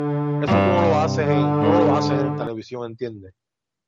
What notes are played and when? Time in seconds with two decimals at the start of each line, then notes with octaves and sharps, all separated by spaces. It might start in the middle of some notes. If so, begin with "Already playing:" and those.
Already playing: D3
0.47 G2 C3
1.23 D3
1.61 G#2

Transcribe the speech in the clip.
eso tú no lo haces en, tú no lo haces en televisión, entiende.